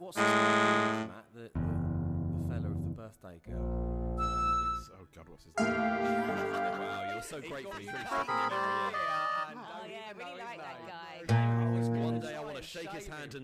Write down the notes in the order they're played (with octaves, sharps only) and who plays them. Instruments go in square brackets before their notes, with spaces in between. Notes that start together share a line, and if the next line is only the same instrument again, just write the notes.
[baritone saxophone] A2 [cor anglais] G#3
[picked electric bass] F#1 E2
[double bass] A#1
[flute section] E6
[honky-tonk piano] D#2 A2 E5 [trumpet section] G4 [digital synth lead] F5
[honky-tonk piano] G1
[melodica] G5
C#4 E4 F#4
C4 G#4 A#4 B5
G3 C5 D5
D5 D#5
[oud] A#2